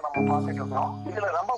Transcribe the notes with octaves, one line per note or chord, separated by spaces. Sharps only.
G#2 C#3 D7